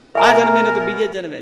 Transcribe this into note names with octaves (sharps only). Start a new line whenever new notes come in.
B2 A#4 E5 G#5 A#5